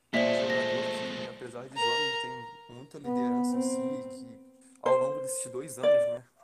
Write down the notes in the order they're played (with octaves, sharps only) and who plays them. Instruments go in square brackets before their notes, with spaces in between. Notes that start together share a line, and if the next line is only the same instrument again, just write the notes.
[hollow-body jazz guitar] A#2 [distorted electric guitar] G#3 A3 [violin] C5 [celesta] D5 E5 B6
[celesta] A#6
[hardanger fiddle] A#4 A#5
[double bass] B3
C4
[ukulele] C5
D5